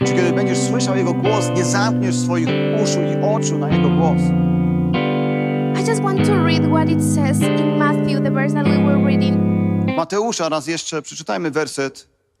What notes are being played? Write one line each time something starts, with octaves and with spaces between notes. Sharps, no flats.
C3 G3 B3
B2 B3 D4 F4 C5
D3 G3 C4
F2 D3 F3 B3 F4
D3 G3 B3 F4
G#2 D#3 G#3 B3
D3 G#3 D4 G4 C5
G#2 F3 G#3 B3
C4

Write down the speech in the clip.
Że kiedy będziesz słyszał Jego głos, nie zamkniesz swoich uszu i oczu na Jego głos. I just want to read what it says in Matthew, the verse that we were reading, W Mateusza raz jeszcze przeczytajmy werset,